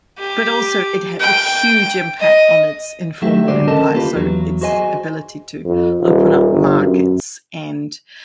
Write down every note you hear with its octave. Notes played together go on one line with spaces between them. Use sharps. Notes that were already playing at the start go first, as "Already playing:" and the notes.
G4
G5
D#5
F#3 A3 E4 G4
D3 G#3 D4 F#4 C5 D5
D#2 C#4 A4 A#4 D#5 A5
A#3 F4 G4 B4
E2 F#3
F#4 G#4 C5 D#5 F5 G#5
F2
D#1
G1
F#2